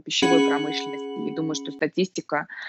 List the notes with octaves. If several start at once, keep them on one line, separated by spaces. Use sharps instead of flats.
C#4 G#4 F#5 B5 C#7 F#7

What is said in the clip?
пищевой промышленности, и думаю, что статистика